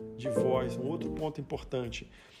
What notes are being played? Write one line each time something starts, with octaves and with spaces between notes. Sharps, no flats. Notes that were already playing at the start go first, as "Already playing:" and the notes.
Already playing: A2 A3
D5
A#2 F3 A#3 A4 C5
D#3 G3 A#3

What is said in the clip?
de voz, um outro ponto importante.